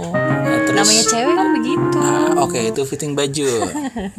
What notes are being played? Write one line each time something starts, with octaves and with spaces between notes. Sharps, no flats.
C3 D#5
D#3
C#3
D#3 C#5
A4
F4
D#4
D#3 F4
C3
C#3
C#3
D#3
F3
F3
A3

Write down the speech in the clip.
Terus? Namanya cewek kan begitu. Ah, oke itu fitting baju.